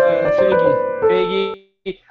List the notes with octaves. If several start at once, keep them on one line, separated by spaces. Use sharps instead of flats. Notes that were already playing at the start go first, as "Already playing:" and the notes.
Already playing: C5 D5
D5
C5
B4
C5
A4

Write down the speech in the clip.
Uh, Faggy. Faggy.